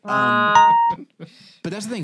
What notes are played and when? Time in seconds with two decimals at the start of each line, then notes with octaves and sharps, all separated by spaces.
0.07 G#3
0.55 A#5